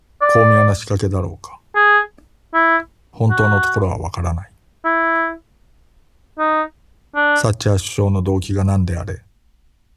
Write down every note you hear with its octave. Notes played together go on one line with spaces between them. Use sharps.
D5
G#4
E4
F#4
E4
D#4
D4